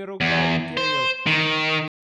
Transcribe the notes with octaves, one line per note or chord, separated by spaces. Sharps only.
E2
C5
D#3